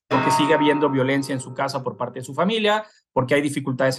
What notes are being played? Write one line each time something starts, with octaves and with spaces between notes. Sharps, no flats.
C3 F#3 A3 D#4 G#4